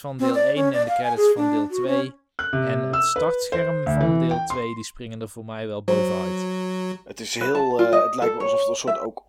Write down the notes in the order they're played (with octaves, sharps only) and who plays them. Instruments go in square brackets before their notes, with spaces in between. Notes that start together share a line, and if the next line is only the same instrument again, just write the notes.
[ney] C4
D5
C#4
D5
F5
G#5
G#4
D4
F#4
C#4
[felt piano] F#6
C3
E6
B4
C5
D2
E3
G5
C6
[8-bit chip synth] F#3 [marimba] C5
[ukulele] B4
A5
F4
D#5
A4
C#5
E5